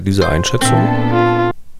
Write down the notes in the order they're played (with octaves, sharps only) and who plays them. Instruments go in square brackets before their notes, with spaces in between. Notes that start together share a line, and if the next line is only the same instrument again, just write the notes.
[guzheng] C5
[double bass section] A#2 [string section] B3 D4 A4 [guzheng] C4 E5
[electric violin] F4